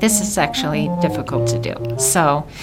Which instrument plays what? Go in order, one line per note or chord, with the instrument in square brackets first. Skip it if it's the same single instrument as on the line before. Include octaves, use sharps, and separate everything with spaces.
[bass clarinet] G#3
A#3
C4
G#3
F3
F3
G#2
A#2
A#2
C3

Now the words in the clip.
this is actually difficult to do. So